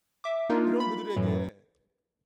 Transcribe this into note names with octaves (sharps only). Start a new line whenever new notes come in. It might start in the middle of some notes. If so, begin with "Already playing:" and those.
E5 D6
A#3 D4 D#4 F4 A#4
B5
F#2 A2 E3 F#3